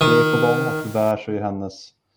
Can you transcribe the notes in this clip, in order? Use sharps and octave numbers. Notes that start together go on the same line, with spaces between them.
D#3